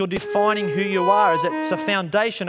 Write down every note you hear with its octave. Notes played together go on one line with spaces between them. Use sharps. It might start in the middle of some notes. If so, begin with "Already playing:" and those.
G#4
B4
D#4